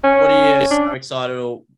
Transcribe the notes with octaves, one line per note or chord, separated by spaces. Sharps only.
C#4
D4